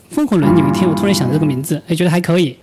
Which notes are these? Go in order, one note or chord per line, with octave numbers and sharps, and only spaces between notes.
G2 A#2 E3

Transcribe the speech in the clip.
风火轮有一天我突然想这个名字，哎，觉得还可以。